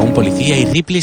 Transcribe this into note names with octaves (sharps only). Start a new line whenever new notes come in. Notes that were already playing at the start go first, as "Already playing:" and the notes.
Already playing: F#2 D#3 A3 C#4 D#4
F#2
D#4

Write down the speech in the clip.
un policía y Ripley